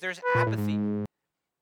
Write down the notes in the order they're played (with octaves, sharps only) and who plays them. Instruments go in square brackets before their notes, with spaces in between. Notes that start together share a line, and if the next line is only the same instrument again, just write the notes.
[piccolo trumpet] B4
[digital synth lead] A#2
A2
G#2